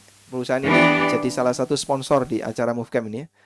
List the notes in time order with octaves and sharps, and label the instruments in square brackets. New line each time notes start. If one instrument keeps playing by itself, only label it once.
[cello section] E3 B3 D4 G4 D5